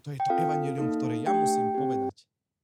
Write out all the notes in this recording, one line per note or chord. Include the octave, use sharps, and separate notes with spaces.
G5
C4 F4 A4 F5
A#3 D#4 A4
A3 D4 G4 G5
C4 G4